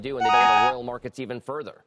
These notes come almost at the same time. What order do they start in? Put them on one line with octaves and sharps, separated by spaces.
F#5 A#5 D#6 G#5